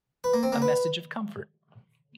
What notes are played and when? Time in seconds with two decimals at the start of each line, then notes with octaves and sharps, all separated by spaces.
0.24 B4
0.34 A#3
0.43 C4
0.52 A#3
0.62 B4